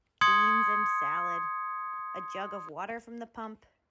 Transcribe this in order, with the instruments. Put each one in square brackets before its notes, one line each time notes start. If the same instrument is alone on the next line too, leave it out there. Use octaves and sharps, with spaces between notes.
[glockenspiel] C6 D#6 G#6 C#7